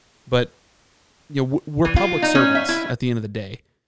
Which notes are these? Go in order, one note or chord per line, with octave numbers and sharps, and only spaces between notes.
E3
F4
D#4
C#4
E5
E4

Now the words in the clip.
but you know we're public servants at the end of the day